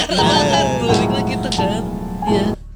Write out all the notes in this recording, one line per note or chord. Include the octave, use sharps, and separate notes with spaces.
B1 A2 F3 G#3 A#5
A5
G#5
B1 A2 F3 G#3 F#5
B1 A2 F3 G#3 A5
G#5
B1 A2 F3 G#3 A5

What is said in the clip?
Oh, liriknya gitu kan. Iya